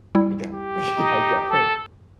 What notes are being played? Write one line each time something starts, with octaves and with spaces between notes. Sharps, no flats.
G3 E4
G4
D#4
A4